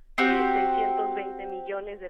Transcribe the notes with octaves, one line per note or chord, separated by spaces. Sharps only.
C4 F#4 G4